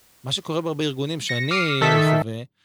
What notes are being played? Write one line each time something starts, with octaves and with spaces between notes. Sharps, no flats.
A#6 C#7
D6 F6 C7 C#7 D#7
D#3 A4 E5 B6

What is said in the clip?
מה שקורה בהרבה ארגונים שאני חווה,